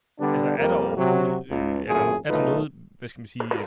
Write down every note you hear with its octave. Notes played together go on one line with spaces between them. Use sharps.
D3 G3 B3 D4
F2 G3 A#3 A#4
C3 F#3
C#2
G#1 F#2 A#2 A3 G#4
B1 A3 D#4 F4 B4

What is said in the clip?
Altså er der overhovedet, øh, er, der, er der noget, hvad skal man sige,